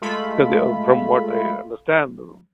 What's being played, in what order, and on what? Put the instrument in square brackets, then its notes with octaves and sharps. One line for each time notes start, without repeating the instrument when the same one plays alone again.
[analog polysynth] G#3 A3 F4 B5